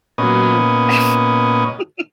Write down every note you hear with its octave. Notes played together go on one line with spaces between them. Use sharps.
A#2 B3 C#4 D#5